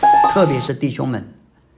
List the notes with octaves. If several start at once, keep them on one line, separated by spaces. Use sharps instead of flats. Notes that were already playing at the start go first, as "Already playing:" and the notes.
G#5
A5
D#6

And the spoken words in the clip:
特别是弟兄们，